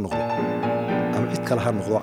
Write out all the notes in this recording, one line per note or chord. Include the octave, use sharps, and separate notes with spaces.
A#2 A5
G#5
A5
F3 G#3 B3 D4
A#2 G#5
F3 G#3 B3 D4 G5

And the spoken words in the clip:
noqdo ama cid kale ha noqdo